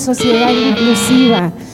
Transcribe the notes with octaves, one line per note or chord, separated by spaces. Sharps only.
D#4 A4
A#4
G#3 A4
G#3 A#4
F3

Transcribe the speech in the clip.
sociedad inclusiva,